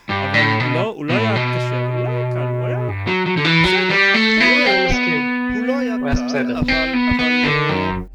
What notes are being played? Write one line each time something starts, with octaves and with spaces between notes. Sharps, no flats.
G2
A2
B2
B2
A2
B2
G2
F#3
F#3
D3
E3
F#3
G3
A3
B3
C4
B3
C4
B3
B3
D3
F#2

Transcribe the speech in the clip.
אבל הוא לא, הוא לא היה קשה, אבל הוא לא היה קל, הוא היה בסדר. כן, לא היה אני קל. מסכים. הוא לא היה הוא היה קל, בסדר. אבל, אבל אה,